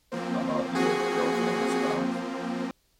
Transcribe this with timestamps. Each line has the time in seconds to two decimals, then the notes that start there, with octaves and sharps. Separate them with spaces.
0.12 F3 A#3 C4
0.75 F#4 G#4